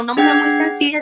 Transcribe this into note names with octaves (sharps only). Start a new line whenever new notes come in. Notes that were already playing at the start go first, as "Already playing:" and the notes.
D4 G#4 F#5 G5 G#6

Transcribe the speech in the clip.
una mujer muy sencilla,